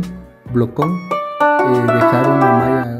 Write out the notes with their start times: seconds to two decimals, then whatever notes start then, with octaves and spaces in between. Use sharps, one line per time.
0.82 C#6
1.11 D5
1.40 D4
1.59 F#4
1.88 E5
2.01 E4
2.24 E4
2.41 G4